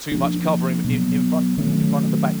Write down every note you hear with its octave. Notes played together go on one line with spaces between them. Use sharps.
F3 A#3 D4
B2 F#3 B3
D#3 F#3 A3 C#4